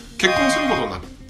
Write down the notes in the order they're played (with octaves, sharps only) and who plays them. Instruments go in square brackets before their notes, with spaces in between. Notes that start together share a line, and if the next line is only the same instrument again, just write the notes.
[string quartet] D#5 F5 G5 C6 C#6 D#6